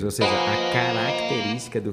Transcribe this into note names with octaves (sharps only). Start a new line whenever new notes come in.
F3 A#3 B4 D#5 F#5 G#5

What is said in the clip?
Deus. Ou seja, a característica do, do